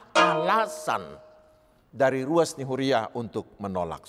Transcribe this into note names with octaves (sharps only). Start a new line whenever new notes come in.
E4 F4 A#4 D#5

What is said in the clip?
alasan dari ruas nihuria untuk menolak.